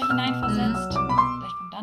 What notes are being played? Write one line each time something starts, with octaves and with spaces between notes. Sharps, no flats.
E6
B2 F6
B2
C2 E6
F#3
F#3 E6
C2
D6
B2 B5
C6